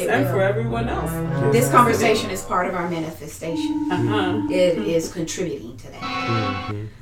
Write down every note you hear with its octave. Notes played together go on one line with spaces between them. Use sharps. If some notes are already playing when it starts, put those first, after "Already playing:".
B2
C2
E3
C#3
G2
D4 D#4
B3 C4 C#6 E6 F#6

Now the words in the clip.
It and will. for everyone else Yeah. This conversation is part of our manifestation. uh-huh It is contributing to that Mm-hmm.